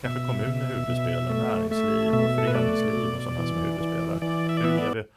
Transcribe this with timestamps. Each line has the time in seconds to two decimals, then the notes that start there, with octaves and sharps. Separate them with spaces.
0.05 B2 E5
0.47 B2
0.88 B2
1.30 A3
1.71 A3 E5
2.13 B2 E5
2.38 A4
2.47 B4
2.55 A3 D5
2.97 B2
3.38 E3
3.80 E3
4.22 E3 D5
4.49 E5
4.57 D5
4.64 B3 E5
4.78 D5